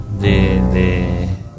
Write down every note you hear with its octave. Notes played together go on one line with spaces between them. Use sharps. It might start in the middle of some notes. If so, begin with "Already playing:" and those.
B1